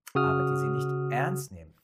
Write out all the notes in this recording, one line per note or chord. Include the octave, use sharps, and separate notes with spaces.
C#3 F#4 D#6 F6